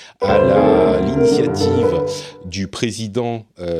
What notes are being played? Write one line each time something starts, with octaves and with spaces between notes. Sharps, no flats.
B4
D2 C5
C3
D#3 G#4
A4
D2 A#4
D2
C3
D3 A#4
D3
G2
G2 A4
D3 A#4
B4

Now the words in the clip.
à l'initiative du président